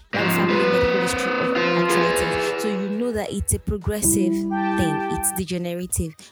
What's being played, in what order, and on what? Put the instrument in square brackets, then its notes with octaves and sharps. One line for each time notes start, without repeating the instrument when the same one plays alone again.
[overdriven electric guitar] G#2 F3
C4 B4
F4 C5
G#4 B4
[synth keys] G3 E4
[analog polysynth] G4 G5 A5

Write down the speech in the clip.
You have a family medical history of arthritis, so you know that it's a progressive thing. It's degenerative.